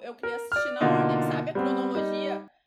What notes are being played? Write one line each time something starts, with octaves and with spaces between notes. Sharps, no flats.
A#4
D5 F6
B2 D3 A#3 D#4 F4
G3 B3 C4
G3 D#4